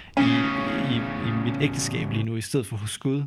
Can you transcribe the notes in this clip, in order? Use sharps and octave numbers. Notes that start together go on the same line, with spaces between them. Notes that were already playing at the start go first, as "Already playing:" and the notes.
A2 C#3 C#4